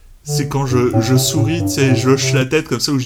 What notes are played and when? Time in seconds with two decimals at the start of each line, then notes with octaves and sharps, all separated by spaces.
0.27 D3
0.70 G2
0.93 A2
1.15 C3
1.36 A2
1.59 G2
1.81 C3
1.88 A2
2.17 C3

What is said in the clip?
c'est quand je, je souris, tu sais, je hoche la tête comme ça où je